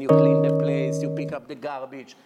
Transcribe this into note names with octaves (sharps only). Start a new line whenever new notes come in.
D#3 C#4 A#4 C#5 D#5